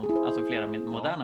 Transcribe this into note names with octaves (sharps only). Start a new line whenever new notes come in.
G#4
E4
C5